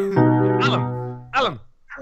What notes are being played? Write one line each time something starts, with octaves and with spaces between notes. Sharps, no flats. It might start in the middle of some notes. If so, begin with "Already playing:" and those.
Already playing: G3
B2 D#4
G3
B2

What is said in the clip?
Ja. Alan! Alan!